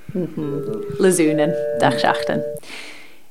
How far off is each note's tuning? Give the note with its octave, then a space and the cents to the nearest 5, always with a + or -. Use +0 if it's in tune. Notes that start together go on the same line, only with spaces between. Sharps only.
G#4 -35 E6 +0
A#4 -40 D5 +0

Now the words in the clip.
Mm-hmm. Lazunen, dagschachten.